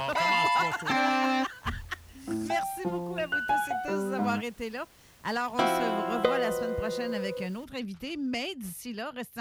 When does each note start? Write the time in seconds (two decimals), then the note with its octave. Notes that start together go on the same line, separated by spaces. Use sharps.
0.16 F5 A5 B5
0.90 C4 D4 D5
2.28 A2
2.50 G5
2.85 F3
3.18 F7
3.32 F#6
3.49 G#5
3.70 F#5
3.88 G3
4.19 G#2
5.59 F3 C4 E4 F#4
6.25 B4 C5 D#5